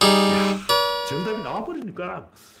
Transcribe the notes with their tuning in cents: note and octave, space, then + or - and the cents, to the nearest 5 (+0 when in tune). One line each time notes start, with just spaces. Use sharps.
G3 +0 D#4 +0 G#4 -10
B4 -45 D5 -45